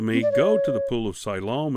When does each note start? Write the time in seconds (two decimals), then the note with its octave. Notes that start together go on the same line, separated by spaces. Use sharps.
0.13 C4
0.22 D5
0.32 C#5